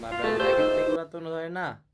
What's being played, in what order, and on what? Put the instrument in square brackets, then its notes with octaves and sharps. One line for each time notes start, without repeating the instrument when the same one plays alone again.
[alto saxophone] F4
[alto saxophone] A3 [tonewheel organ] F4 G#4 A5
[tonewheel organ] G4 E6 G6 [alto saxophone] C5
[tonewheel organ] D#4